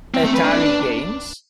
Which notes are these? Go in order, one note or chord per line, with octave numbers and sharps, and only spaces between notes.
C4
A3
B4
D4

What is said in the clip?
Atari games.